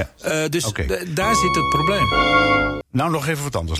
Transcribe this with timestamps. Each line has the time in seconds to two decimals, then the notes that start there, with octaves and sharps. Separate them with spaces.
1.21 C#2 C#6
2.11 G#1 D2 F5